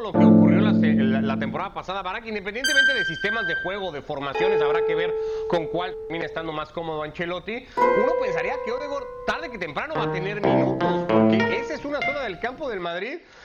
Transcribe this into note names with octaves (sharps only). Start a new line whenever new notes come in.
A2 F3 D4
G6
A4 G#5
B4 C5
D#3
C2
F3
A2
A#4
F5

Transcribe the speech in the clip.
lo que ocurrió la, la, temporada pasada, para que independientemente de sistemas de juego, de formaciones, habrá que ver con cuál termina estando más cómodo Ancelotti, uno pensaría que Odegor tarde que temprano va a tener minutos, porque esa es una zona del campo del Madrid